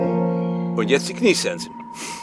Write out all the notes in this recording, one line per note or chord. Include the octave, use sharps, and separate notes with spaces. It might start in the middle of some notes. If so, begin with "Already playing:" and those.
Already playing: F3 A#3 C#4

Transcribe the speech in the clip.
Und jetzt die Kniesense.